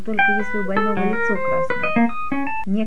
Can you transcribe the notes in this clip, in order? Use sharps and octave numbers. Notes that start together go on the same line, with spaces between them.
G5
B4
A4
F#3
A#4
C5
B4
D#5
A#3
D#6
C#4
A5